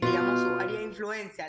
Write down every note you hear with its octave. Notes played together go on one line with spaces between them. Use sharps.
B2 F4